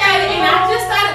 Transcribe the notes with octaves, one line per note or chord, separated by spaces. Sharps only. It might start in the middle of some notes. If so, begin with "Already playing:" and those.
G4
F5
G#4
F#4